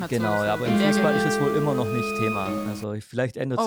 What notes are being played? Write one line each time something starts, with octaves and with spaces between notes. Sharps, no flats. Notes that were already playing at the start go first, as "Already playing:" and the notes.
B4
G#3 A3 F4 G4
D#6
G#2 C#5